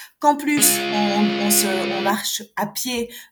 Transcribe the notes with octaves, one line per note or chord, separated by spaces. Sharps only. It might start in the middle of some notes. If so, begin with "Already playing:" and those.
G#3 F4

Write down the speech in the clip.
qu'en plus on, on, se, on marche à pied,